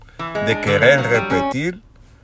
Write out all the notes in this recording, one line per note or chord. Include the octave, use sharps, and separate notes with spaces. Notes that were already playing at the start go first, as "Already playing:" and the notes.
E3
G#3
D4
D3
A#3
F#3
G3
C#4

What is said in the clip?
de querer repetir